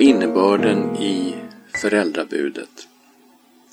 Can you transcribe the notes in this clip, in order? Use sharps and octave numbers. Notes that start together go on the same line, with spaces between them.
A3 A#3 C#4
B2 E3 G#3 A#3
B6